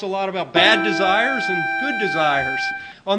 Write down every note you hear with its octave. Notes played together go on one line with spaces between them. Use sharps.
E4 G5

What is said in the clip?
a lot about bad desires and good desires. On